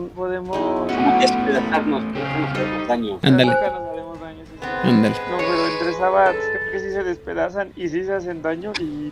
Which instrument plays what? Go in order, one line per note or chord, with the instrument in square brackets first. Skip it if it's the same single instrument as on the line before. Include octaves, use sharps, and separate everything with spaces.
[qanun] G#3 D#4 E4 [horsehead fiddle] B3
[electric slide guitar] A3 C#4 [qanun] F#4
[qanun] A4 A#4 B5
[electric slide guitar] C#3 G4 [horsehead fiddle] C#4 F5
[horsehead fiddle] G3 [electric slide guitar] D#4 [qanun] A4 C5
[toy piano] C5 G#5
[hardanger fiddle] G#3 B4 [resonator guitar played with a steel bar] B3 C4
[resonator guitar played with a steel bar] C#5
A4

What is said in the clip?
podemos... Como ay, despedazarnos, pero no nos hacemos daño. Ándale. Nunca nos haremos daño, sí. Ándale. No, pero entre Sabbats creo que sí se despedazan y sí se hacen daño y